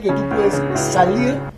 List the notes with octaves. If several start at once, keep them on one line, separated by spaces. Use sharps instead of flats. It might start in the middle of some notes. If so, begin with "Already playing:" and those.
C#3 C#4
C#2
D4
C#3
F#4
C#2 E4
C#2
C#3